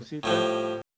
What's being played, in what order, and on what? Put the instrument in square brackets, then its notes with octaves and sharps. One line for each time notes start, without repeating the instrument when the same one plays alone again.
[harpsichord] A2 F3 G3